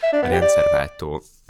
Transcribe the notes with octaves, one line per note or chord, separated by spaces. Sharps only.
E5
D4
B3
G4
D5